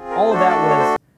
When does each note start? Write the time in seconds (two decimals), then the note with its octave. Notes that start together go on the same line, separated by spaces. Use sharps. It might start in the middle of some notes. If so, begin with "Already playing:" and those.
Already playing: C4 F4 G#4
0.11 A#4
0.30 A3 D4 F#4 A4 C5
0.40 C#5
0.50 D5
0.70 C#5
0.79 C5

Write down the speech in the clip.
All of that was